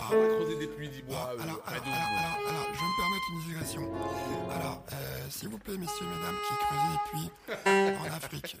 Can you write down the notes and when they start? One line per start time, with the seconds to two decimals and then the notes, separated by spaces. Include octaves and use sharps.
0.11 A3
1.84 G#5
2.37 G#4
2.78 C6
3.61 F#2 A2 C#4 E4
3.92 C3 G#3 F4 F#4 G#4
4.30 F#2 A2 F3
5.87 G#4
7.66 G3